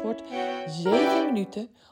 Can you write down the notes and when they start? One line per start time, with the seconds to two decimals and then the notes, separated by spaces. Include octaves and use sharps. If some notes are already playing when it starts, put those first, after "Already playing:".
Already playing: C#4 E4
0.31 B3 F#4 C#5 G5
0.85 A#4
0.91 C#4 E4 F#4 G4 B4 D5 G5
1.07 E4 G4